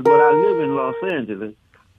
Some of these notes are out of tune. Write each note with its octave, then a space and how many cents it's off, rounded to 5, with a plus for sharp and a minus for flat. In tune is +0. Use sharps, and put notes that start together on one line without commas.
A#4 -5